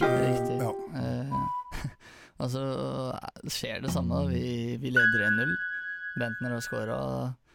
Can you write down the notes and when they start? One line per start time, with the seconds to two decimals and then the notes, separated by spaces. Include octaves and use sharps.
0.01 F4 G4 D#5
1.31 B5
3.88 F2
4.96 F#6 G#6